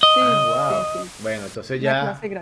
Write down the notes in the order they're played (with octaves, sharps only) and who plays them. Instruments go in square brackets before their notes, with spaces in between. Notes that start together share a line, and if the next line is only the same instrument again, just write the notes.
[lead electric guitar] D#5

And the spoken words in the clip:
Sí, ah, wow. sí, sí. Bueno, entonces ya,